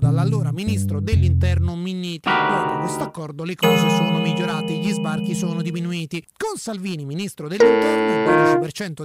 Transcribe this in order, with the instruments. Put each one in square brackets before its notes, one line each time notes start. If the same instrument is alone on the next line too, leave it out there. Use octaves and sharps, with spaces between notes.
[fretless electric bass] B2 D#3 C#4
G2
F2 C3
[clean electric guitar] D2 D#3 F#4 G4 A#4 B4
[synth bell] D#3 F3 G#3 A#4 D#7 F#7
[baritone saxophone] A2 [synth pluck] A#4
[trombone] D#3 [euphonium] F4